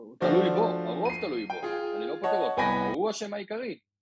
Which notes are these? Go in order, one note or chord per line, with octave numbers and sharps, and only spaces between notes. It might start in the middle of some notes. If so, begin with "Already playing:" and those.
F3 A3 D4 F#4 C5 D5
C7 D#7
G5
F4 G#4
C#5 D#5 F#5 A5
C2 B3 G5 G#5 B5 A#6